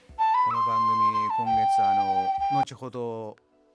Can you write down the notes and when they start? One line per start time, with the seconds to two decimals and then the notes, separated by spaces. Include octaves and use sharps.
0.19 A5
0.34 B5
0.51 E6
0.54 C6
1.13 C6
1.30 A5
1.46 G5
2.40 G5